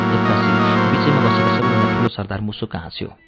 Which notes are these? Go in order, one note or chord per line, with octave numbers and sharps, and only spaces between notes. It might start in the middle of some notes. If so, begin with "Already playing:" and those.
Already playing: A2 F#3 A#3
D#5
F5
D#5
C5
C5
C5
C#5
A2 F#3 A#3 C#5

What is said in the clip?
एक्कासी बिचैमा बसेका सबैभन्दा ठूलो सरदार मुसुक्क हाँस्यो